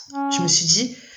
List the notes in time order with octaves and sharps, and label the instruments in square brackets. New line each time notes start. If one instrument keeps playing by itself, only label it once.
[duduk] C#4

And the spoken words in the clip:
Je me suis dit: